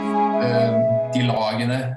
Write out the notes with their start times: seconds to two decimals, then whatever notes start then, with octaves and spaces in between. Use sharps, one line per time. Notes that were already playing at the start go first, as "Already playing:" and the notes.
Already playing: G#3 C#4 E4 G#4
0.13 G#5
0.33 E5
0.53 E5
0.91 B2 B3 G#4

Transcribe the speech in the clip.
øh, de lagene